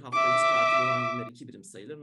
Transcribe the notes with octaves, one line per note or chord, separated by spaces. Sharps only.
E5 D6